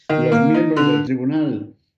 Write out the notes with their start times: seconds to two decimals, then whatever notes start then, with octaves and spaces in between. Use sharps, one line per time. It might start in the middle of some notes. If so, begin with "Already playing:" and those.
0.09 D#3
0.32 A#3
0.54 D#4
0.76 D3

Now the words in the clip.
los miembros del tribunal